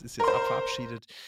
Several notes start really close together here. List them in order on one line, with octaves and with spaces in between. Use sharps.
A#4 C6 C5